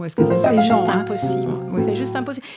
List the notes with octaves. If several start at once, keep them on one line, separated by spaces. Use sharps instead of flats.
A2 F3 A#4
C5
D#5
F5
A2 F#3 F5
C3 F#3
A2 F#3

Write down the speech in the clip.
ou est-ce que c'est une femme? C'est juste, hein. impossible. C'est juste impossible.